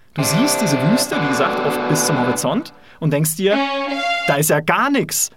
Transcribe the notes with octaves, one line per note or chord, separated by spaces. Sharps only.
C3 D4
B2 D3
C#4
F5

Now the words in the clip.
Du siehst diese Wüste, wie gesagt, oft bis zum Horizont und denkst dir, da ist ja gar nichts.